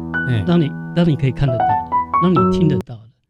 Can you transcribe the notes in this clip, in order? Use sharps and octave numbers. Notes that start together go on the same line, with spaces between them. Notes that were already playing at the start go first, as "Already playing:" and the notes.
Already playing: E2
F#6
E5
F#5
A5
B5
C#6
F#2 F#3 E6